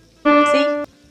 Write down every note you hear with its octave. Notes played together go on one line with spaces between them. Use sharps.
D4